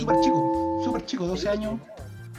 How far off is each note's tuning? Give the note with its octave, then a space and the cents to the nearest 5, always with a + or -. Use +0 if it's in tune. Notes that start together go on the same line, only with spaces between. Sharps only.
E4 +0 C5 +30 A5 +0